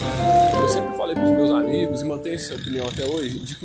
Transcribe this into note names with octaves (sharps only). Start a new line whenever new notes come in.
C3
F4
C5
G4
D4
A4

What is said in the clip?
Eu sempre falei para os meus amigos e mantenho essa opinião até hoje de que